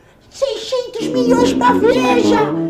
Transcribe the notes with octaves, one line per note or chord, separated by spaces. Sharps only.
D#2
C3
F2
F#1
C2
F#2
B1
C3
A2
G#2
D3
E3